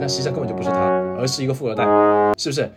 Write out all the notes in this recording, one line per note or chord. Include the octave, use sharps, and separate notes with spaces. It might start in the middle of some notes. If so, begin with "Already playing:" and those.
Already playing: F#2 F#3
C#4 F#4
G#2 G#3 D#4 G#4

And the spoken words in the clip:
但实际上根本就不是他，而是一个富二代，是不是？